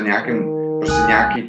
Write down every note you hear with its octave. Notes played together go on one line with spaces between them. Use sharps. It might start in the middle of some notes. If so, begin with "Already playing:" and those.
D#3
C2 G#5 D#6 F#6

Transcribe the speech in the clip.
nějakým, prostě nějaký